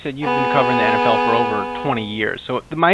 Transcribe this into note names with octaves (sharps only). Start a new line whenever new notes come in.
B3 G#4